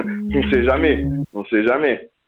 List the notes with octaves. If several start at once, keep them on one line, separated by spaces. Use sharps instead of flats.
G#3
D2
D2
C#4
D3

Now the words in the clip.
on ne sait jamais, on ne sait jamais.